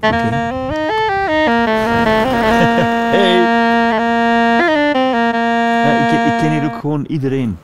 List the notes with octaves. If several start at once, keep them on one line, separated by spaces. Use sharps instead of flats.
A3
A#3
A#3
C4
D#4
A4
G4
D#4
A#3
A3
A#3
A3
C4
A#3
A3
A#3
A3
A#3
F4
D#4
D4
C4
A#3
A#3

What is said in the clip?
Oké. Hey! Ik, ken, ik ken hier ook gewoon iedereen.